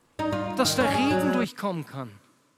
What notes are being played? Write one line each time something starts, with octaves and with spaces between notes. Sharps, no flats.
D#4
F4
D#3
C#4
G#4
F#3